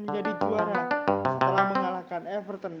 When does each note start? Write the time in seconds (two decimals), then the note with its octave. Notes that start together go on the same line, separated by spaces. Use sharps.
0.08 D3
0.25 D4
0.41 G2
0.59 F3
0.75 B3
0.91 D4
1.08 G2
1.25 C3
1.41 C3
1.58 G3
1.75 C4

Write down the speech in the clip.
menjadi juara setelah mengalahkan Everton